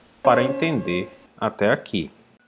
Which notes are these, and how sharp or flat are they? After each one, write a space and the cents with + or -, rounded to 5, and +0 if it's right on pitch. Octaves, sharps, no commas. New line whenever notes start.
C#4 +15 C5 +35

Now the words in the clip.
para entender até aqui.